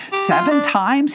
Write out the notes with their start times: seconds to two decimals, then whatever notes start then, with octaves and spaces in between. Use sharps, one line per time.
0.12 G4
0.31 F4
0.51 D4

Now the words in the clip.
Seven times.